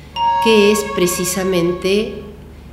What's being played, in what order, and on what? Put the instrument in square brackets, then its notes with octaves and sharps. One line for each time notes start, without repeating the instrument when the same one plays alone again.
[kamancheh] C#5 [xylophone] A#5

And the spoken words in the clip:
que es precisamente